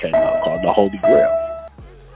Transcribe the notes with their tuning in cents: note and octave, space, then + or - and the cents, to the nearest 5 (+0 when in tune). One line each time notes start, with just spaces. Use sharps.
E5 -30
E5 -5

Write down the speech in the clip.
came out called The Holy Grail,